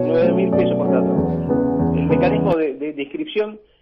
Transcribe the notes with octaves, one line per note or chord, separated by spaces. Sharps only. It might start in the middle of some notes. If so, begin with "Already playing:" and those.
Already playing: B2 C#5
F#3 A3 C#4
B2 D5
F#3 A3 C#4
E2
C#3 E3 B3
E2
C#3 E3 B3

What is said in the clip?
9 mil pesos por cada trabajador. El mecanismo de, de, inscripción